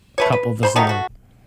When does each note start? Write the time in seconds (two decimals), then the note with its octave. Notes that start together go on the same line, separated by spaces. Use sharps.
0.18 A3 B4 C#5
0.32 B4
0.63 C5 B5 C6
0.76 D#3 F#3 A3 D#4
0.87 A3 F#4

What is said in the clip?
a couple of his little